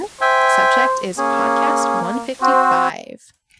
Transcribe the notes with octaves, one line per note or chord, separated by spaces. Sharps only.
C5 E5 G5 G#5
A#3 C#4 G#4
C4 F#4 C5